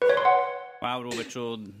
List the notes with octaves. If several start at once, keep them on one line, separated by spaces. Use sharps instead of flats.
B4
C#5
C6
F#5